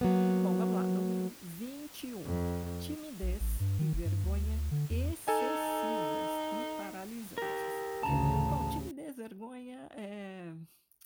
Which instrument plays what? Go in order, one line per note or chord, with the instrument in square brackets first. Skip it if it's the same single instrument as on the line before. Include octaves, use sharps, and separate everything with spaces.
[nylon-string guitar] F#3 A#3 B3
[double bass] F2
[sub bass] A#1
A1
G2
D#3
F#1
G2
D2
D3
E2
[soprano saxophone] D#4 [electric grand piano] A4 G#5
[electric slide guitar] G4 A#4
[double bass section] A1 D2 C#3 [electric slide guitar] A5 A#5